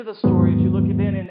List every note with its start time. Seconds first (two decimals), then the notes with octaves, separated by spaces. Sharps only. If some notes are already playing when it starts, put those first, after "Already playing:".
0.24 E2 G#2 D#3 F#3 G#3 B3